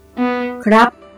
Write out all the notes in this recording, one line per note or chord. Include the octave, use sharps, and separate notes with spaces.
B3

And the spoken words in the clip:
ครับ